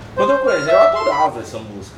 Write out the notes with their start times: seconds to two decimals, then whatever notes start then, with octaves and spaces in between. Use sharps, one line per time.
0.18 C5
0.48 F6
0.68 E5
0.96 C6
1.11 B5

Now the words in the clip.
Quando eu conheci, eu adorava essa música.